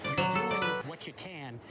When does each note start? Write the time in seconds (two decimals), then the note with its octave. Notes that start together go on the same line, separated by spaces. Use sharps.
0.04 D5
0.18 F#3
0.35 A4
0.51 D5
0.62 B4